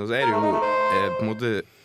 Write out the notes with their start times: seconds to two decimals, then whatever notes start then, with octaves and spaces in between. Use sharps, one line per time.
0.21 A#4
0.31 A3
0.42 D#4
0.52 A3
0.62 C5